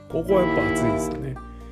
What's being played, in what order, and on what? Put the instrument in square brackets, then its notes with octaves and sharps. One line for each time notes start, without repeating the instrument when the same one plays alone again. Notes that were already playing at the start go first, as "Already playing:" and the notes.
[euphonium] D#2 [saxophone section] E4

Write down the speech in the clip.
ここはやっぱ熱いですよね。